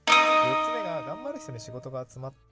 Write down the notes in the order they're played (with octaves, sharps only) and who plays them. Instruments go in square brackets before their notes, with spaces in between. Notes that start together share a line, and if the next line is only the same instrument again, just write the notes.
[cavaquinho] D#4 D#5 D#6